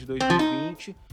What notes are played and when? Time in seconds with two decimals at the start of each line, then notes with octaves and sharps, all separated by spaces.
0.20 C4
0.30 F3
0.39 D#4